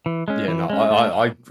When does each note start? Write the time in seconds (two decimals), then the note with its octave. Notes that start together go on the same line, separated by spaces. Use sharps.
0.06 E3
0.28 G#3 C#4
0.48 E3
0.70 G#3 C#4
0.91 A3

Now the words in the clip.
Yeah, no, I, I, I,